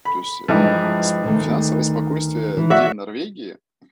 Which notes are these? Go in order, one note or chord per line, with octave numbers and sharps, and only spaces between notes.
B5
G2 E3 F3 G#3 D#4
D2 D#3 A3
E3
F#4 D5 E5 F#5